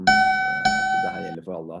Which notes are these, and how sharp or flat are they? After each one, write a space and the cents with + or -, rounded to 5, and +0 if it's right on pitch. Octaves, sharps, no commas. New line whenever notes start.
F#5 +40
F#5 +45